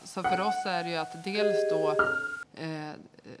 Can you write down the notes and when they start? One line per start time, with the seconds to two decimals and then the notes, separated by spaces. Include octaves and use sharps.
0.24 F#5
1.35 G4 G#4 D#5
1.99 F6